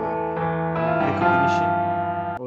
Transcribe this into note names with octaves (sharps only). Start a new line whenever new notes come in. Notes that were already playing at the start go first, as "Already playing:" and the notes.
Already playing: E2 E3 A3 A4
E2 E3
E4
F4
G2 E3 G3 G4
F3 F4